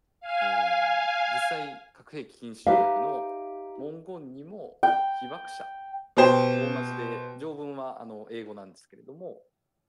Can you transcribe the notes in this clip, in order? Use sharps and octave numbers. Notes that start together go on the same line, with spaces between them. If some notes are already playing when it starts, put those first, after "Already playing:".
F5 G#5
D#4 G4 B4 E5 F5
G5
B2 G4 C5